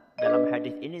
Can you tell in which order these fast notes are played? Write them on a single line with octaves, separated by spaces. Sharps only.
D#5 G#4 D4 B4 D5